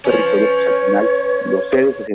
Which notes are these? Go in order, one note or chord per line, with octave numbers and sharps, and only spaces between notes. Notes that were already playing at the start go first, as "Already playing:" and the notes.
F3 C#4 B4 C#5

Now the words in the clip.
territorio, pues al final lo cedes hacia